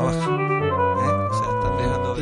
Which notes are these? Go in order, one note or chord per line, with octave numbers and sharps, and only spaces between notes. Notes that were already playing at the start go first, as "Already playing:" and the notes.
Already playing: E3
E4
D3 F#4
G4
G4
F#2 A4
C5
B4
G2 C5
D5
D5
A2 C5
B4
F#2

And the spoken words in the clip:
baja. ¿eh? O sea, están dejando sí,